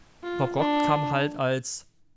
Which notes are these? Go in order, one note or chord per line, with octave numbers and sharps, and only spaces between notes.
F4
D4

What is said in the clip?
Bob Rock kam halt als